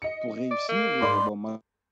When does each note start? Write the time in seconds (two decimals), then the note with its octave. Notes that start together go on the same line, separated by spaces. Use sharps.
0.02 D#5 C#7
0.51 D5
0.69 A#3
1.01 G#2 D5 B5 C6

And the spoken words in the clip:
pour réussir. Et bon,